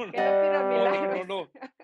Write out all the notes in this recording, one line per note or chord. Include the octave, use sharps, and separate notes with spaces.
G3 D5 D#5 F#5